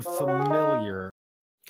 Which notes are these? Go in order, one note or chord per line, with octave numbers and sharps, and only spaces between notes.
F3
F#3
F#4
G#4
D#4